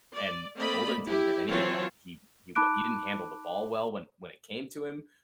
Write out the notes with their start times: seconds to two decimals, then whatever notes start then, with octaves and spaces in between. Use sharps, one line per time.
0.13 D5
0.55 A3 A#3 C4 D5 D#5 B5
1.07 E4 G4
1.49 E3 F#3 C4 F4 C#5 A5
2.55 D#4 A5 B5 D6 F#6 D7